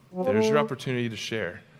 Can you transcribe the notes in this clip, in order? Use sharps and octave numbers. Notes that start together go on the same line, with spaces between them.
F#3
C4
A3